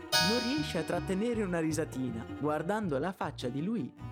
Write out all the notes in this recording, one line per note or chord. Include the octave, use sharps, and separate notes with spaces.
D#5 F#5 G#5 A#5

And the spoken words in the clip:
non riesce a trattenere una risatina guardando la faccia di lui